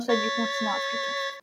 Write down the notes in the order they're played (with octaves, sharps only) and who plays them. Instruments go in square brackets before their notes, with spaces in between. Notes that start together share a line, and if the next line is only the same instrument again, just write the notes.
[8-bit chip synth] C#5 A6 B6